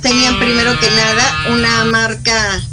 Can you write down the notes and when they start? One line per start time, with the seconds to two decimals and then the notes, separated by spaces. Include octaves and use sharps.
0.11 A3
0.30 G3
0.48 F3
0.75 D#3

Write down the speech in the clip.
tenían primero que nada una marca